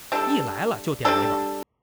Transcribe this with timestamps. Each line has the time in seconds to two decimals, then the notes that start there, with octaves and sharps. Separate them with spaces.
0.12 G3 D4 A4
1.05 G3 D4 A4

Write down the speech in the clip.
一来了就点美宝，